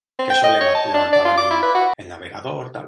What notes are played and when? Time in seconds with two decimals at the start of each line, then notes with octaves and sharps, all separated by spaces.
0.19 C4
0.30 G5
0.44 D#5
0.61 C#5
0.75 A5
0.94 D4
1.13 D5
1.25 F4
1.38 D6
1.51 E4
1.63 B4
1.75 F#4